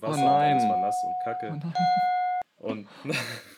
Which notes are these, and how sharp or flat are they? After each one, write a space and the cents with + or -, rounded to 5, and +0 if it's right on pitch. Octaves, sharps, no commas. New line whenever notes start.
F#5 -20
F#5 -30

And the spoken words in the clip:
Wasser Oh nein. und alles war nass und kacke. Oh nein. Und,